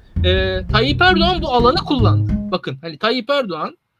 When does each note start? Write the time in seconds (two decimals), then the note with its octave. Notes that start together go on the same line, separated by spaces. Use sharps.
0.16 E2
0.37 F#2
0.55 F3
0.69 C3
0.89 F#2
1.08 G3
1.21 D2
1.37 E4
1.59 F4
1.75 E3
1.99 G#2
2.29 G#3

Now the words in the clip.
e, Tayyip Erdoğan bu alanı kullandı. Bakın hani Tayyip Erdoğan